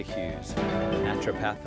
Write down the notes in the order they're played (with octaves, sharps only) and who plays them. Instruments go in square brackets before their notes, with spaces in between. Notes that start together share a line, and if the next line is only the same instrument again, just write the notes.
[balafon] C#5 E5
[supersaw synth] A2 E3 G3 [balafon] D5 F#5
[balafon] C#5 E5
A4 C#5
G4 B4
C#4 E4
D4
C#4